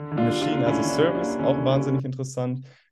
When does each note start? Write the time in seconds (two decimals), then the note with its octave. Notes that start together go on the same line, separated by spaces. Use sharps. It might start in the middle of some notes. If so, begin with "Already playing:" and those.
Already playing: D3
0.12 D3
0.17 D4 F4
0.30 G3
0.41 D4 F4
0.48 A#3
0.66 D3 C#4 E4
0.84 D3
0.90 D4
1.02 G3
1.15 D4
1.21 A#3
1.39 D3 C#4
1.57 D3
1.75 G3